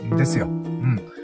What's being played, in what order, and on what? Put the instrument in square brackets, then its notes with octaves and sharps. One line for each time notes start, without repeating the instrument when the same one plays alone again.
[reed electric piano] E3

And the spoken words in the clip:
ですよ。うん。